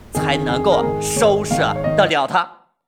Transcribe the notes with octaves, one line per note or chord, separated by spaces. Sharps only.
F2 D#3 G#4
F2 D#3 G#4
A#4
G#2 D#3 G#4
G#2 D#3 C#5
G#2 D#3 F5
C#5
D#3 D#5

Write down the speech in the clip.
才能够收拾得了他，